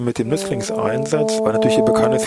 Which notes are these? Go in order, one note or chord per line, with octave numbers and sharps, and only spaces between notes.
G3
A3
A3
A3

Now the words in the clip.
mit dem Nützlingseinsatz, weil natürlich hier bekannt ist,